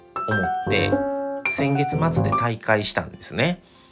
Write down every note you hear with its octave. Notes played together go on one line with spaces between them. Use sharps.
E6
G6
F#5
G1
C#4
D7
C#3
F#5
E1
G#1
D6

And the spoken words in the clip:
思って、先月末で大会したんですね。